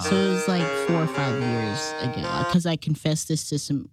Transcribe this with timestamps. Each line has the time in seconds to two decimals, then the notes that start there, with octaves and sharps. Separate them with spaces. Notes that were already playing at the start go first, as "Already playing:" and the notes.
0.04 D#3
0.60 C#3
0.87 C3
1.14 C#3
1.41 D#3
2.24 F3